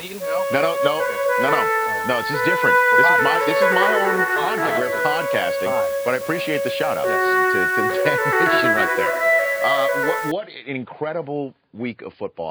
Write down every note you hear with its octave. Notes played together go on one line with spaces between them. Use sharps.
C#5
B4
C#5
B4
A4
B4
A4
C#5
B4
F#4
B4
A4
F#4
F#4
F#4
A4
A4
E4
E5
C#5
B4
C#5
C#5
C#5
F#4
C#5
B4
A4
F#4
E4
E4
F#4
B4
B4
E5
E5
C#5
E5
C#5
B4
A4